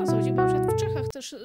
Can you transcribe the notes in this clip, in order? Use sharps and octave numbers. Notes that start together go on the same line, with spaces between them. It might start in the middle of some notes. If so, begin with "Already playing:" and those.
Already playing: G3 F#4
B2 E4
C#2 F#4
G2 A4